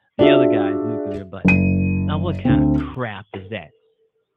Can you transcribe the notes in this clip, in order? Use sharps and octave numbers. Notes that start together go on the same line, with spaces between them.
D4 F4 F#4 G#4 E5
F#1 D#7
D2 C4